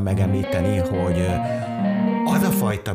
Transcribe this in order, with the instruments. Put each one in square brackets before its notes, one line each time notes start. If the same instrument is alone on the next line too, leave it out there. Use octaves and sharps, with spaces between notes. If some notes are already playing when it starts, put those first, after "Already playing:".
[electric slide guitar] G#2
C4
C4 C#5
C4 C5
C4 C5
F3 C5
F3 C#5
A#2 F5
A#2 D#5
A#2 F5
G3
D#5
A#3
A#4
A#3
G3
G3